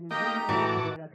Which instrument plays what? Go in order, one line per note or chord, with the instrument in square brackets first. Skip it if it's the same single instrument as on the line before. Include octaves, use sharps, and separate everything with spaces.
[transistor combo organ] A#3 D#5 G5 [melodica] D#4 G4 A#5
[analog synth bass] A2 [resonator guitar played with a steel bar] E3 [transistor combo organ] F#4 A5 D6